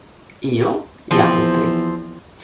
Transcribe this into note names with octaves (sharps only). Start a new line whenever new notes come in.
E2 F3 C4